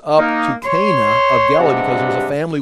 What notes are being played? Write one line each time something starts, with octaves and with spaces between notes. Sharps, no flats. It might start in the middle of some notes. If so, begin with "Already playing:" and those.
A#3 D#4
C#5 C6
G2 C3 G#3 D4 F#5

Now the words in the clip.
up to Cana of Galilee because there's a family